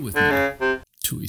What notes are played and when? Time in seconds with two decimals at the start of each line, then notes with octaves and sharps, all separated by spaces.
0.16 D3
0.31 C#3
0.61 C3